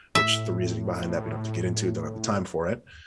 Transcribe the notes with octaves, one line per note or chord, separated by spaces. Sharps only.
A2 E5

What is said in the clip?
which the reasoning behind that we don't have to get into, don't have the time for it.